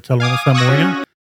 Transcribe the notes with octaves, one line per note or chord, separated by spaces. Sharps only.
F5 G#5 D6 D#6
C#6 D#6 E6 F#6 G#6 A#6
C#4 F#4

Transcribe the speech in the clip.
kalla honom femåringen,